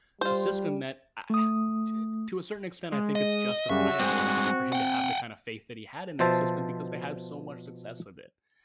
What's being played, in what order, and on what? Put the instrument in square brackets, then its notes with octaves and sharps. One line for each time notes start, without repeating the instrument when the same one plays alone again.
[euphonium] G3 [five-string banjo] F4 C5
[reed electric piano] A3 D#6
[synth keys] G#3
[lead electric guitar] D#5
[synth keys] F#2 C#3 G3 [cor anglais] F#4 [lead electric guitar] E5
[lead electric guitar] G2 G#3 [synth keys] C4
[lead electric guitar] F#5 G5
[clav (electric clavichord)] B2 F3 C5 E5 A5